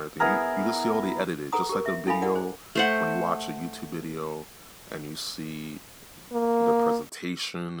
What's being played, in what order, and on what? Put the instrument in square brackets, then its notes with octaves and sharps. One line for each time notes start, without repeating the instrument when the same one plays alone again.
[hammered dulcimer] B3 E4 G#4 A#4
[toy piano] G#4 A4 B4 F#5 A#5 D#6
G4 A#4
E5
C#4 E4 A4 F5 G#5 B5
E4 G#4 A#4 D5 F#5
G#4 C5
[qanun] A3 C5 F#5
[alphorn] A#3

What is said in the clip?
everything. You, you just see all the edited, just like a video when you watch a YouTube video and you see the presentation